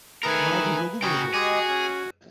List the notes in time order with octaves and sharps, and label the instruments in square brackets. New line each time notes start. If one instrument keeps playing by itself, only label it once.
[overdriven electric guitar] D#3 A#4 [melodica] A3 G#4 [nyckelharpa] B4 G#5
[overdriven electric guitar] C#3 G5 [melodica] C#4 G#4 C#5 [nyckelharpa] F#4
[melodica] G#3 G4 D#5 [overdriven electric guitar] G#4
[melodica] C#4